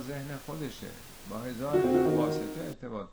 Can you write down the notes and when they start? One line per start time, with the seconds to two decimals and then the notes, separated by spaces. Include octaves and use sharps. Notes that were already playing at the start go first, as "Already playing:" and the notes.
1.73 F#4
1.84 C4
1.95 F#4
2.05 D#3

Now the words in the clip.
ذهن خودشه. با هزار جور واسطه ارتباط